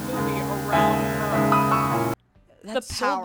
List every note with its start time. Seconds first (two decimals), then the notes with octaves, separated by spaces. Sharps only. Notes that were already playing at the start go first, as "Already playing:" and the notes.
Already playing: D#2 C#3 G#3 D#4
0.13 D#2 C#3 G#3 D#4
0.72 D#2 C#3 G#3 D#4 E5 G#5
1.32 D#2 C#3 G#3 D#4 E5
1.52 B5 D#6
1.71 C#6 E6
1.91 A#2 A#3 C#4 E4